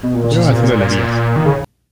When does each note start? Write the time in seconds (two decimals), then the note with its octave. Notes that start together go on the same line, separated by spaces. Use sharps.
0.03 B2
0.14 A#2
1.36 D#3
1.45 C#3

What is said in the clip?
Yo así lo leería.